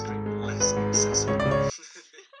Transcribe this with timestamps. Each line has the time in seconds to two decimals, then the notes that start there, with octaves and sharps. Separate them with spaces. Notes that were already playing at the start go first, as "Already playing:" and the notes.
Already playing: G#1 A4
0.08 G#2
0.26 G#3
0.43 G#1
0.60 G#1 B4
0.76 G#2
0.94 G#3
1.11 G#1
1.28 C#2 C#5
1.40 D5
1.46 C#3
1.51 C#5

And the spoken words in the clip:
cream less accessible."